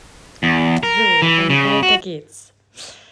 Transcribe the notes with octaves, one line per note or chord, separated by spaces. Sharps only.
E2
A#4
E3
C#3
F#4